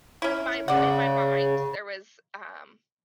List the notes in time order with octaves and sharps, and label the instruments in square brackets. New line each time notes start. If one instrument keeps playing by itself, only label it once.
[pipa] C#4 E4
[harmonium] C#3 [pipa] D5 F#5